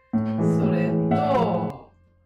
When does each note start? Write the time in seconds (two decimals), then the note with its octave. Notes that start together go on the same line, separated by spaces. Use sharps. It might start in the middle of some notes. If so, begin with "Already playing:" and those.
0.13 A2
0.38 E3 G#3
0.62 A2
0.87 E3 G#3
1.11 A2 E5 F#5
1.35 F3 G#3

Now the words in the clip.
それと、